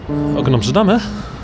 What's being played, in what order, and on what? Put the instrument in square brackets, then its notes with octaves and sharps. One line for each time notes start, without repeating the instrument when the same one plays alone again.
[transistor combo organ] D3 [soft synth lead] G#3
[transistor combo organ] B2